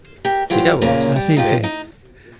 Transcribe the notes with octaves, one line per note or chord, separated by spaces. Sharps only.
G4 A#4
E3 F#3 F4 G4 C5
A#2 C#3 A#3 C#4
G3
D#4 F4 G4
D#4